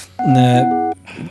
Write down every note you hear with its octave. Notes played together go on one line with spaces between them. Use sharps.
B3 F#5
F#5
B3
E4 F#5
G#4